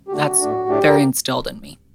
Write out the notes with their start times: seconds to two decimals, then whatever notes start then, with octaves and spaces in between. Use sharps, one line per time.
0.08 G4
0.12 D3 A3 D4 F#4
0.40 A2 A3 D4
0.69 A2 A3 D4 G4
0.87 A#4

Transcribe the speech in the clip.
That's very instilled in me.